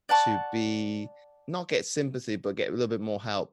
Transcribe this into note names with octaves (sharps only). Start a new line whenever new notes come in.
D5 F#5 A5 C#6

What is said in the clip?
to be not get sympathy, but get a little bit more help.